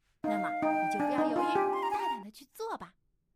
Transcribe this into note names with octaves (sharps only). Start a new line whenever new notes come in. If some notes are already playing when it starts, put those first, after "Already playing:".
D#4 F5
D#4 G5
D4 G#5
D#4
F4 G#5
G4
C6
A#5
G#5
A#5